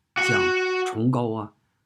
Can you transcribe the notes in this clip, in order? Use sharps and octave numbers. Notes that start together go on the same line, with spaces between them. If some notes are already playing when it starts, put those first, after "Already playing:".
F#4 F#5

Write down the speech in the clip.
像崇高啊、